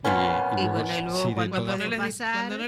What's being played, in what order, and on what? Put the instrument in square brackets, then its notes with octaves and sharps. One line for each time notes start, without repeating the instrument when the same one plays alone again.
[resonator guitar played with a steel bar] F2 A#2 B3 C#4